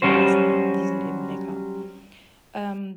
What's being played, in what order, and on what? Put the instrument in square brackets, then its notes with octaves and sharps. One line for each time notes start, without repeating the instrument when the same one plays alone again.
[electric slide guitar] F#3 G3 C#4 F#4 C5